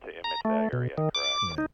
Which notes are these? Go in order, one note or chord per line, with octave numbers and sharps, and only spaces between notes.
A#5
A3
B2
D#3
D6
D#4